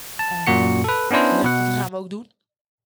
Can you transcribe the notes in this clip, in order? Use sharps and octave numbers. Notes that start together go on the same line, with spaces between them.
A5
F#2 A#2 F#4 C#7
A4 B4
B3 C#4 D4 E4 C5
B2 F#5